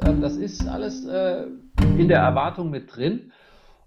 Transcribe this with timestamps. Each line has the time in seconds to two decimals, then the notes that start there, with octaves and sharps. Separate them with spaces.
0.02 F3 D4
0.60 C4
1.78 G2 D#3